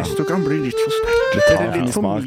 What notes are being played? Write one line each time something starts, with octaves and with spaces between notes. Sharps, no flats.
A4
G4
A4
A4
A#4
C5
D5